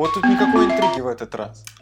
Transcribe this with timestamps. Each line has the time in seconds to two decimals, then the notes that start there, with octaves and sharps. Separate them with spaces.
0.05 C#6
0.23 B3
0.39 C4
0.56 F4
0.70 E5
0.82 A#5